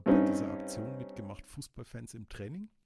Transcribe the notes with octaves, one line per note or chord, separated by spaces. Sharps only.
G2 C4 C#4 D#4